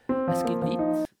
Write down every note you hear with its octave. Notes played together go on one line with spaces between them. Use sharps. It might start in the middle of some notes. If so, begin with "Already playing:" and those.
C4
F3
A#3
F3
D#4